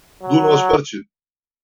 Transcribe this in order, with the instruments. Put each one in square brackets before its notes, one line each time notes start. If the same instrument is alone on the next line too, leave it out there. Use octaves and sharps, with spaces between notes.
[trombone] F#3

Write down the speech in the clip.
do nosso partido.